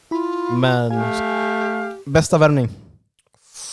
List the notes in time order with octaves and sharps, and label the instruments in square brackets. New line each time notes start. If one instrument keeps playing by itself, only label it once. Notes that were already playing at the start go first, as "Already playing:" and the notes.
[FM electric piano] E4 B5 [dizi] F4
[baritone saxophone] A3 [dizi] G4 [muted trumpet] F5 [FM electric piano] G#5